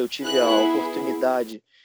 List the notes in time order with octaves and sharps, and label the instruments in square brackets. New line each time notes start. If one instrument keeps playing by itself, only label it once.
[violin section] B3 E4 G#4 F#6